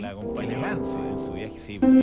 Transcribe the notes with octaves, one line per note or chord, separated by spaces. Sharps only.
E2 D3 G3 A#3 C4 E4
C4